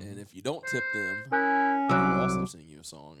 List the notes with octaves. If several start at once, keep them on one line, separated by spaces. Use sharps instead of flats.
C5
C#4 E4 A#4 G#5 F#6
C2 F#3 D6 E6 F#6